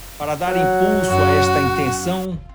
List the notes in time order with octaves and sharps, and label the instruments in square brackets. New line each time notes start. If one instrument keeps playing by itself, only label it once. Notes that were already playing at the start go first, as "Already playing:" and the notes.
[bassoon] F#3 [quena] F#5
[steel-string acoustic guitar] F#2 [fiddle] F#4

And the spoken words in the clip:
Para dar impulso a esta intenção,